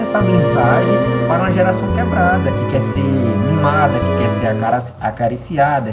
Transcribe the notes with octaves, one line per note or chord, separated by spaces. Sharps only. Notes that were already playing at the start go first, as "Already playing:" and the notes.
Already playing: G#3 C4 F4 A#4 D5
A#2
C#3
C3
B2
B2
A2 G#3 C#4 F#4 B4 D5
F2
F#2
G#2
A2
G2
C4 E4 G#4 B4 D5
F#2
G#2
A2